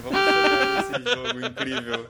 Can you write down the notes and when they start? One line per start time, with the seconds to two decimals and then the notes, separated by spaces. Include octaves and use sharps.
0.13 G4 F6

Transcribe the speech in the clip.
Vamos chegar nesse jogo incrível.